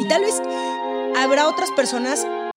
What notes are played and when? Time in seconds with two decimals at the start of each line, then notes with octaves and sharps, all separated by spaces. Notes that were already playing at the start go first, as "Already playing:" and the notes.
Already playing: A#5
0.14 C4 F4 G#4
0.46 A#5
0.79 C4 F4 G#4
1.12 C6
1.45 C#4 G4 C6
1.79 A#5
2.11 A#3 F4 G#4 G5